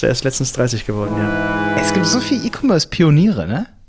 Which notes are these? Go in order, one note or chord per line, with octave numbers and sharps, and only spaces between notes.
G#2 E3 E4 B4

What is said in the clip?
Der ist letztens 30 geworden, ja. Es gibt so viele E-Commerce-Pioniere, ne?